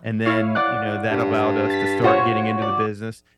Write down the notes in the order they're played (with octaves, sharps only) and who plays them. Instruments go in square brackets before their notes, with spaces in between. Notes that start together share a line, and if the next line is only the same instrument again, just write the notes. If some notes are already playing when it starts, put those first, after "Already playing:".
[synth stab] E4 C#5 F5
[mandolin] D5 F#5 F#6
[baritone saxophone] G2
[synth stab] A6 B6
[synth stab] F4 C5 C#5 [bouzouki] F#4
[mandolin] D5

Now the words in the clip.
And then, you know, that allowed us to start getting into the business.